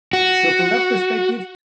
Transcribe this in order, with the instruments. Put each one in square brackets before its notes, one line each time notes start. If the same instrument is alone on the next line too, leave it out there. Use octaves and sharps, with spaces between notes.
[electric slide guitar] F#4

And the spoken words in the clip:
So, from that perspective,